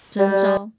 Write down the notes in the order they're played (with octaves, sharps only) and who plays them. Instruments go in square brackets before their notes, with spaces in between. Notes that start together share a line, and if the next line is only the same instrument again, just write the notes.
[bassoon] G3